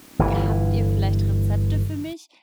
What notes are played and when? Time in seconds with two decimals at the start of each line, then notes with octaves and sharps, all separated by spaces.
0.19 G1 E3